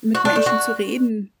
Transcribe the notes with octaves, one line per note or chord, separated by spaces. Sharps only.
F#4
D4
A3
F#4